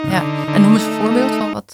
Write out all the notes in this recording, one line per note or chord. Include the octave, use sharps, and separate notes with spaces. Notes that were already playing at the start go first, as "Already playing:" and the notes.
Already playing: D#4
D3
D3
A3
A3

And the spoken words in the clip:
Ja. En noem eens een voorbeeld van wat.